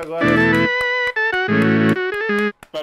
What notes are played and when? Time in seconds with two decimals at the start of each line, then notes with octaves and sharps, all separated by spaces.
0.21 E2 B2 A3 D4 E4 D5
0.37 A4 A5
0.53 B4 B5
1.16 A4 A5
1.32 F#4 F#5
1.48 A2 E3 G#3 A3 C#4 G#4
1.64 F#4
1.80 F#4
1.96 F#4
2.12 G#4
2.21 A4
2.29 G#3 G#4